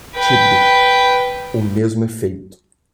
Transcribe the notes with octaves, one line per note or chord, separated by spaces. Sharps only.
B4 G5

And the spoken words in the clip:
tido o mesmo efeito